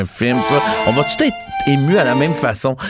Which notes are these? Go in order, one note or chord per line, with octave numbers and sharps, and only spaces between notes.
A3 E4 A4 G5
F5
G5
A#3 D4 A4 A#5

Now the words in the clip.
un film, tout ça. On va tout être ému à la même façon?